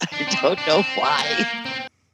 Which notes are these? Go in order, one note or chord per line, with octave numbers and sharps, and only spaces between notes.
D4
C4
D4
C4
C4
A#3
C4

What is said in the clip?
I don't know why.